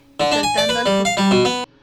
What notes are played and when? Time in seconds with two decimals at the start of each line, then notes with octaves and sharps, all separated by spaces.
0.20 D3
0.31 D4
0.43 G#5
0.58 D5
0.69 B4
0.86 G3
1.05 F5
1.17 G3
1.31 B2
1.45 B3